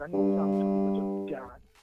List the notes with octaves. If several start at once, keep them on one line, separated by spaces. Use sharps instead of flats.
G2